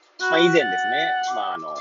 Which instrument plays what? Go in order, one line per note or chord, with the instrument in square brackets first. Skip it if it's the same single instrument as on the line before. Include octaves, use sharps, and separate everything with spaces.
[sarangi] F#4 [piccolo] F#6
[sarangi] F#5 [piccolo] A6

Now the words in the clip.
まあ以前ですね、まああの、